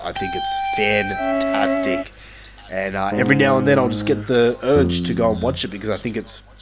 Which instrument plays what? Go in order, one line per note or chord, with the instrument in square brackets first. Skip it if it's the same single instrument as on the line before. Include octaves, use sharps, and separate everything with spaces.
[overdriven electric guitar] G5
[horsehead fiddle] C#4 E5
[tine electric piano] G#2
[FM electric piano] F2